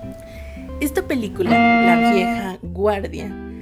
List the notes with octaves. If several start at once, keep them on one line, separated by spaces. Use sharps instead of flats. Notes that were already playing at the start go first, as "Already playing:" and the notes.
A#3 F5